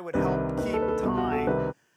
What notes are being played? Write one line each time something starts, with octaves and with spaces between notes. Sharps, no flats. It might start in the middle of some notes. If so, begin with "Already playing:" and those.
C2 C3 D#3 B4
D#2 D#3 B4
A4
B4
A4
C2 B2
F#4
A4
C2 C3 D#3 B4